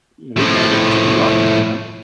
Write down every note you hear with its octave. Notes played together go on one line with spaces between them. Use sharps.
A2 F3